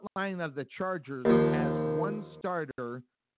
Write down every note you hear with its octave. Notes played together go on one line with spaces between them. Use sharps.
D#2 F3